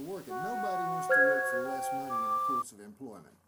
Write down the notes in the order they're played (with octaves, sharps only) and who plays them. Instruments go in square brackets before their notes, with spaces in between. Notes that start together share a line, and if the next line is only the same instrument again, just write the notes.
[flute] F#4
[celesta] C5 F6 G#6
[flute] G5
D6